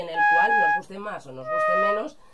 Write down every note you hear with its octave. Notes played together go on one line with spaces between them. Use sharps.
G#5
G#5
D#5